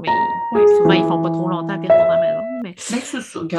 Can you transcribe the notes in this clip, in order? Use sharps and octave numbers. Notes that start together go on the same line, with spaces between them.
A#5
G#4
E3
E5